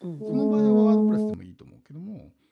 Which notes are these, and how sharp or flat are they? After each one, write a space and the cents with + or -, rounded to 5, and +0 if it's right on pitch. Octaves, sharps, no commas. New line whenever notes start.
G#3 +45